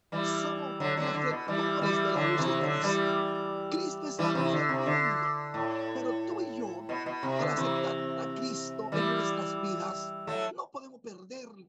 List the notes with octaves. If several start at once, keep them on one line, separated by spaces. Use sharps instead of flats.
E3 G3
D3 F#3
D3 F#3
D3
B2
E3 G3
E3 G3
D3 F#3
C3 E3
D3 F#3
E3 G3
E3 G3
C3 E3
D3
C3
D3
A2
B2
B2
C3
D3
C3 E3
E3 G3
F#3 A3